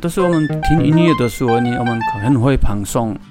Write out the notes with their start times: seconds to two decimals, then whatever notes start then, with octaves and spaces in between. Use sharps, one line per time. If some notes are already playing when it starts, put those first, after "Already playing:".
0.19 C5
0.33 A6
0.50 D#3
0.63 G5
0.78 B2
0.92 D#4
1.08 C6
1.21 C7
1.48 G5
1.65 F#5
1.86 G5
2.01 A5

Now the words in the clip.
都是我们听音乐的时候，你我们很会放松，